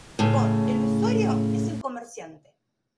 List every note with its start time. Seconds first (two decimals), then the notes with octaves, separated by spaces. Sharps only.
0.19 A2 C#3